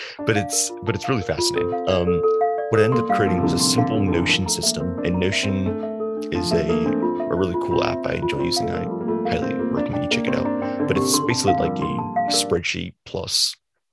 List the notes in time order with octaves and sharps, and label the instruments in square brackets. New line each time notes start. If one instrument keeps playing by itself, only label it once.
[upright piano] D4 [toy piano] A5
[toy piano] F5
A#4
F4
A5
F5
A#4
F4
[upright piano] C4 [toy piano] A4
[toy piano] F5
D5
A4
A4
F5
D5
A4
[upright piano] A#3 [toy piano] C6
[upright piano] G3 [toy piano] F5
[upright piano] F3 [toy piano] A#4
[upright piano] C3
[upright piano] D3 [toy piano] E4
[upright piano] C3 [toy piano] C6
[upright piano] D3 [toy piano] F5
[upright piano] D3 [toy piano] A#4
[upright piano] D3
[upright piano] E3 [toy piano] E4
[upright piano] F3 [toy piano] A#4
[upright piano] A3 [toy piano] A#5
[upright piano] A#3 [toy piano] E5
[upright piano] C4 [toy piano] A#4
[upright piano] D4 [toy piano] A#4
[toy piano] A#5
E5
[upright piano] C4
[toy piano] A#4
[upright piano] A3 [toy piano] D4
[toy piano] E5
A4
D4
[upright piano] F3 [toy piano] D4
[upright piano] A3 [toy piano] E5
[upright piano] A#3 [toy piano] A4
[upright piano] C4 [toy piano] D4
[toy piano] F4
E5
C5
F4
[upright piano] C4 [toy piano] F4
[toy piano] E5
C5
F4
[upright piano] D4
[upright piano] C4 [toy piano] F4
[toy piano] F5
[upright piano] A3
[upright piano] F3 [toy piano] A#4
[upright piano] G3
[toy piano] F4
[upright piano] A#3
[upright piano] A3 [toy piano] F4
[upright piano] A#3 [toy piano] F5
[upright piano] C4 [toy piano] A#4
[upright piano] A#3 [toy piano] F4
[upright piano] D4 [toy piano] A#5
[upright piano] D4 [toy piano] G5
[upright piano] A#3 [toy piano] D5
[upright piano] C4 [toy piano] G4
[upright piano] D4 [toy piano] A#5
[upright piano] C4 [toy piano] G5
[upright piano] D3 [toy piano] D5
[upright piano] C3 [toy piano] G4
[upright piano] D3 [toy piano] C6
[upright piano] D3
[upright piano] C3 [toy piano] A5
[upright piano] D3 [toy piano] F5
[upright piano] G3
[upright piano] F3 [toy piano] A#4
[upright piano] A#3 [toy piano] C6
[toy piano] A5
F5
[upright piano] D4
[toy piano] A#4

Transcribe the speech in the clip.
But it's but it's really fascinating. Um, what I ended up creating was a simple Notion system, and Notion is a, a really cool app I enjoy using. I highly recommend you check it out. But it's basically like a spreadsheet plus